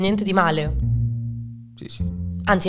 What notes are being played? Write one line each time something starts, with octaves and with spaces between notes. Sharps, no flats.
G#3
B1
A#2
F2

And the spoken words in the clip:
niente di male. Sì, sì. Anzi,